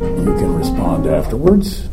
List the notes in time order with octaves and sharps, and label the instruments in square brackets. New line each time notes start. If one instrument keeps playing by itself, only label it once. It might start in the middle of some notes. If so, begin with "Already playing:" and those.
Already playing: [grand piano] F2 G#3 A#4
C#3
G#4
F2
A#3 C4
G2 C#4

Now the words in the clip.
You can respond afterwards.